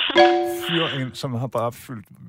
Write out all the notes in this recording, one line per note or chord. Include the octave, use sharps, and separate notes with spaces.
F4 D5 F#5